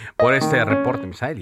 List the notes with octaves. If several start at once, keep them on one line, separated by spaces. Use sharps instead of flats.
D#5
D#3
C#4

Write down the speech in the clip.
por este reporte, Misael.